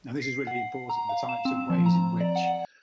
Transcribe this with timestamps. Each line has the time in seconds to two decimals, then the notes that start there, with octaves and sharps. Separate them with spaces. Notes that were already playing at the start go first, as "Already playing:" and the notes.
0.22 C7
0.47 F#5
0.89 A#5
1.09 F5
1.29 E7
1.45 C4
1.70 F3
1.86 A#5
2.21 D5
2.36 F#5